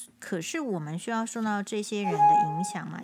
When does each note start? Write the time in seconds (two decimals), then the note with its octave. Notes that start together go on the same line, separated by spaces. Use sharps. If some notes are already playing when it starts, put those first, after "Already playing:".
2.04 G#5
2.10 G#4
2.16 G#5